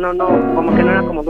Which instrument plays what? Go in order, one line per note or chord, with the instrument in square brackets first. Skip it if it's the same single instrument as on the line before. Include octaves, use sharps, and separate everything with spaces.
[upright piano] F4
B2 A#3 C#4 F#4
F4
G#2 F3 B3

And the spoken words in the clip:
no, no, como que no era como que